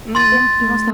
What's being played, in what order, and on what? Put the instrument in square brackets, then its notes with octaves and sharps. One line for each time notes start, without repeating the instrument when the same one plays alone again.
[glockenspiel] C6 A6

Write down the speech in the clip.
Mm, du måste mm.